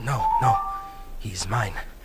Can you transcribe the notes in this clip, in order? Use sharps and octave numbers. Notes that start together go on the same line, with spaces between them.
A5
A#5
G5
D6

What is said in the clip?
No, no. He is mine.